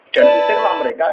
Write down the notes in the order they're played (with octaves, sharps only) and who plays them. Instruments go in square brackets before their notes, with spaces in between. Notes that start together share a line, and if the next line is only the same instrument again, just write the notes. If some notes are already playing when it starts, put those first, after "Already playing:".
[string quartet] E4 B4 A5 [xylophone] D5